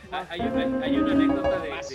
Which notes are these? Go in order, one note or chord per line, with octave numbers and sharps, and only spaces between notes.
A#3
C4
C4
A#3
C4
C#4
D#4
C#4
C#4
D#4
C#5
C#5